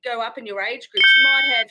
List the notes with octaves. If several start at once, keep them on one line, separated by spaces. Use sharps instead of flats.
G6 C#7 G7